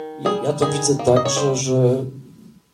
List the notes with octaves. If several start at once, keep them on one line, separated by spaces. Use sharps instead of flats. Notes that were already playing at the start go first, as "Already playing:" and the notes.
Already playing: D#3
G3 G#4
D#3 G#4
A#3
D#5
C#5
G3 C5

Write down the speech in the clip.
Ja, ja to widzę tak, że, że